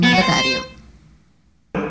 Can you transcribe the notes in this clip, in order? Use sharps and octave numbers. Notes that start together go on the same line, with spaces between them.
B3
F#4
C5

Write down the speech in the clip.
mandatario.